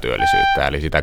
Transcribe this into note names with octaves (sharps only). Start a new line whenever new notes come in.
G5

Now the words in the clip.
työllisyyttä. Eli sitä